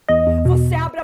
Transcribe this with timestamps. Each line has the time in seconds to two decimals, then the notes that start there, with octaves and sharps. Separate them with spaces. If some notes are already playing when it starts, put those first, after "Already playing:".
0.09 E2 D#5
0.27 E2
0.45 B2